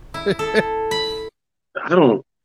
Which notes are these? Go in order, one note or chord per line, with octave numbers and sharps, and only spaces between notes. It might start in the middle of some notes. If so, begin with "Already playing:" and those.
E4
A4
B5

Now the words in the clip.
I don't.